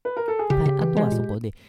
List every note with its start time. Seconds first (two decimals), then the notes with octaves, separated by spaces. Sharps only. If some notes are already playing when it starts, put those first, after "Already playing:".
0.05 B4
0.17 A#4
0.28 A4
0.39 G#4
0.50 C#3 G4
0.66 C#3
0.81 E3
0.97 G#3
1.12 A#2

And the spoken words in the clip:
はい。あとはそこで、